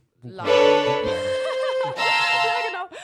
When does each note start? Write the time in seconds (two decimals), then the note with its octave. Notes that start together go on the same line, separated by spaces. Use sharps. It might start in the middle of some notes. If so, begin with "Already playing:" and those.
0.45 D4 A4 B4 C#5
1.05 C5
1.98 F5 A5 A#5 C6 E6